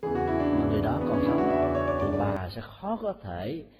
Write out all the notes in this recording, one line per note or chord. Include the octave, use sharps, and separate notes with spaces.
E2 C#3 E3 G#4
F#4
E4
D4
E2 C#3 E3
E2 C#3 E3 B3
C#4
D4
E4
F#4
E2 C#3 E3 E5
D5
C#5
D5
F#2 D3 G#3 D5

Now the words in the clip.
mà người đó còn sống á thì bà sẽ khó có thể